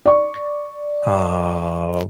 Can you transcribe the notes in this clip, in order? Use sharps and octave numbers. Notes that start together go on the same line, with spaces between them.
D5 C#6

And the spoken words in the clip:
A